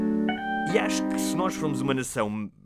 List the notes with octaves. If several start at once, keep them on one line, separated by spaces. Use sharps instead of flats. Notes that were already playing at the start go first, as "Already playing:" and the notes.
Already playing: F#3 A3 D4
F#5
G5
G3 C4 D#4